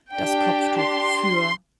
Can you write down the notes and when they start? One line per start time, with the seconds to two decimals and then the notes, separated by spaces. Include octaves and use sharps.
0.14 D4 G4 G5
0.80 C6